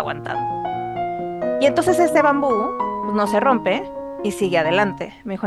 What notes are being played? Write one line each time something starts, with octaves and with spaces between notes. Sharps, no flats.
A#2
A#2
G#5
F3
F#5
A#2
F3 F5
F3
B3 D#5
A#2
B3 D#5
D#3
C#6
B3
C#6
B3
G#3 B5
G#3
G#3 A#5
D#3
C#4
C#4
F4
C#3
C#3 A#5